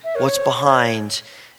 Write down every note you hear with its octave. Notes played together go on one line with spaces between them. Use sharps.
E5
A#4 C#5
C5
C#5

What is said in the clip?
what's behind